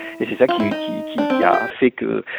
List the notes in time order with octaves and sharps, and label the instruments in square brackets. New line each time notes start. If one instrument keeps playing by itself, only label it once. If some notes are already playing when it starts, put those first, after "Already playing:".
Already playing: [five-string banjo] E4
F4
E4
D#4
D4
C4
F4
G4